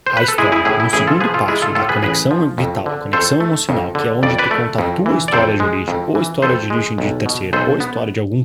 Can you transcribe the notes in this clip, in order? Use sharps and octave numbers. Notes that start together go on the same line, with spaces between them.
C5
B4
A4
G#3 E4 G#4
E4 G#4
A2 E4 G#4
E4
A1 E4 G#4
F4 A4
F3 G#4 B4
F4 A4
G#3 E4 G#4
F4 A4
A2 F4 A4
G#4 B4
A1 G#4 B4
F3
F2
D3
F2 A4 C5
A3
F2
D3
F2 D5
B4 D5
A3
F2
E3
D5
F2 A4 C5
G#3
F2
E3
F2 A4 C5
G#3
B1
B2
B1 A4 C5
B3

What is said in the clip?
a história no segundo passo da conexão vital, a conexão emocional, que é onde tu conta a tua história de origem, ou história de origem de terceiro, ou história de algum